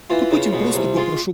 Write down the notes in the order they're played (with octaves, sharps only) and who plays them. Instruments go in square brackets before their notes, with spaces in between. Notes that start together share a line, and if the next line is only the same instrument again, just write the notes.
[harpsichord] E3 F4
C#3
B2
C2
G#3 F4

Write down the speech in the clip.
то потім просто попрошу